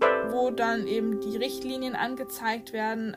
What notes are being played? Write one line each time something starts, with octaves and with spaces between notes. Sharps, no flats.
A4 B4 C5 D5 E5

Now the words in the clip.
wo dann eben die Richtlinien angezeigt werden.